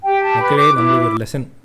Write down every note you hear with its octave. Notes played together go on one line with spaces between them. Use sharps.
G4 G5
A5
B4 B5
D6
E4 D6